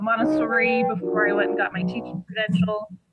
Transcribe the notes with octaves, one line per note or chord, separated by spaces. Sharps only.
A2 C#3 F#3 C#4 D#4
B4 G5
D4 F4 F#4 A#4
B1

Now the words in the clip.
a Montessori before I went and got my teaching credential.